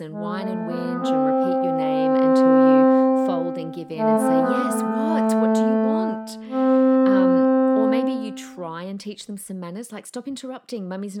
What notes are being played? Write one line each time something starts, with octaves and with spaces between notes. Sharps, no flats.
G#3
A3
B3
C4
C4
A3
C4
B3
A3
C4